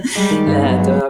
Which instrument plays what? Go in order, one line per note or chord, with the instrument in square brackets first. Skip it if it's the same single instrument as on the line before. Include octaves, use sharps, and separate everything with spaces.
[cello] G3 [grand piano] G#3
[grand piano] D#3
G2
[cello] F#3 [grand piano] B3
[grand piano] G#3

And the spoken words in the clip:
lehet